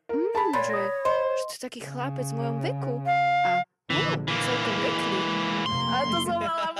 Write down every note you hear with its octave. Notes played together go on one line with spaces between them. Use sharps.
A#4
G#4 A5 B5
A#2 C#5 B5 C6 A6
D#6 A#6
C5 D#5 C6
C#3
F5
A#1 D3 E3
E3 A#3
G#3
F1 A#3 C6
F#1